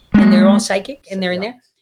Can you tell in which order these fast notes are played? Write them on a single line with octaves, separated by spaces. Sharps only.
G#3 C#4 A#3